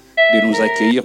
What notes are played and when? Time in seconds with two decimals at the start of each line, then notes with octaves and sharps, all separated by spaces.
0.17 E5
0.54 A#4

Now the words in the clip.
de nous accueillir.